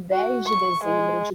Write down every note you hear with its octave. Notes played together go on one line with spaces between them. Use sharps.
F#4
C#6
G#3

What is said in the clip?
10 de dezembro de